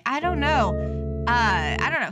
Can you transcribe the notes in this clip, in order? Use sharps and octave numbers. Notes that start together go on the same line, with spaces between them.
D2 C#3 F3 A3 E5
D#5
D#5
E5
C#3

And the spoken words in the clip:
I don't know. Uh, I don't know.